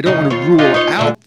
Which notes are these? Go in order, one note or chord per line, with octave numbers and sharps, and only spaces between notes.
F#2 C#3 D#4
D#2 F4 C#5
D4 D#4 F4
D#4 F4 C#5
D2 A#2 D3